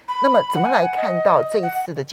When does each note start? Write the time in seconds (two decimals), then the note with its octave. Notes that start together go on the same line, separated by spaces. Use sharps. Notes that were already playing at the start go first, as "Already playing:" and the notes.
0.08 B5
0.55 F#5
0.65 G#5
0.82 F#5
0.97 D#5
1.63 F#5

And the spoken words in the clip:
那么，怎么来看到这一次的？